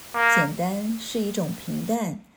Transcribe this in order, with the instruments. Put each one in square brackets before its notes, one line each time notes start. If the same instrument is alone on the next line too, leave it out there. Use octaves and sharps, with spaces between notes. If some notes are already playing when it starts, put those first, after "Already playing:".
[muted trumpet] A#3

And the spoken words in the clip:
简单是一种平淡，